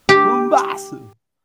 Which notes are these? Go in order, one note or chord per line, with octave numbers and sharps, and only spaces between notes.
G4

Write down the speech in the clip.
bombazo.